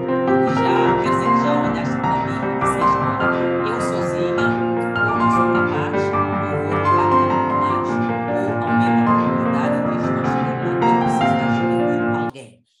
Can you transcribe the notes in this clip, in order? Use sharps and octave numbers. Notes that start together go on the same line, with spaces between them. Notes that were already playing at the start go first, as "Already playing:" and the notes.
Already playing: C3 F3 A#4
C4
C3 G4
C3
A#4
F3 G4
A#4
C2 A#5
C3 C6
A#3 C6
D4
C2
C3
C2 A#5
C3
G3
C2 D6
C2 C6
C3 D6
F2 F6
F3
C4
F2
F2
F3
A#2 F6
F3
A#3
A#2 F6
D6
A#2 C6
F3 D6
G2 F6
D3
G3
G2 D6
G2
D3
G2 D6
C6
F3
A#5
C4 C6
G2 A#5
G2 C6
C6
F3 D6
A#2
A#3
D4
A#2
A#2
A#3
F2 C6
C3
A#3
D4
F2
C3
D2
C3
F3
A#3 A#5
D2 G5
C3 F5
A#2
F3
D4
A#2